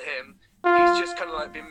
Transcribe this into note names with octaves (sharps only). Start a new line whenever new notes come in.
F4